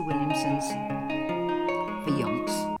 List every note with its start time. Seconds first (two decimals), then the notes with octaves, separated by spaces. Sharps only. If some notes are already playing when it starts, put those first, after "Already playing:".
Already playing: G#5
0.11 C#3
0.30 D#4
0.50 C#3
0.70 G#3
0.90 C#3
1.10 D#4
1.29 F3 A#5
1.49 D#4
1.69 C#5
1.88 G#3 C#6
2.07 F3
2.27 D#4
2.47 G#3 A#5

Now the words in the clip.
Williamson's for yonks.